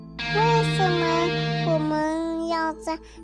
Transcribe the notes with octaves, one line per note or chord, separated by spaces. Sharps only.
D#2 D#3 A#3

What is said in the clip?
为什么我们要在